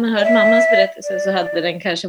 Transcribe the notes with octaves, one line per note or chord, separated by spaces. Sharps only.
D5
E5
D5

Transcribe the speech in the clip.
man hört mammans berättelse så hade den kanske